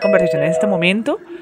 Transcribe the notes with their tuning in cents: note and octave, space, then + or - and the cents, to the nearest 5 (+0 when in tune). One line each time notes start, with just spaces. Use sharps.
B4 +0 D#5 +45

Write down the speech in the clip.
conversación en este momento.